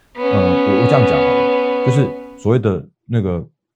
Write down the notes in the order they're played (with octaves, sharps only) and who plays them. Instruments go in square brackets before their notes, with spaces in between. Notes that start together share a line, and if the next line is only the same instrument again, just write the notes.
[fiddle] B3 C#4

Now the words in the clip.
嗯，我我这样讲好了，就是所谓的那个。